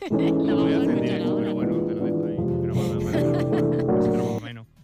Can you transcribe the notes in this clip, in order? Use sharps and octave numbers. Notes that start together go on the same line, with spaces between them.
G#2 E3 A3 C#4
G#2 E3 A3 C#4
B2 G3 A#3 D#4
B2 G3 A#3 D#4
E3 G#3 B3 D4 F4
E3 G#3 B3 D4 F4
F2 C3 F3 G#3
F2 C3 F3 G#3
C3 E3 A3 D4 G4
C3 E3 A3 D4 G4
A2 F#3 A#3 D4 F#4